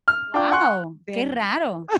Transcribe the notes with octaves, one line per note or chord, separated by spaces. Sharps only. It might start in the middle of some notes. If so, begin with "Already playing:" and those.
F6
D4 F4 G5 D6
F#5 G#5 C6 C#6 F#6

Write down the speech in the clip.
Wow, qué raro.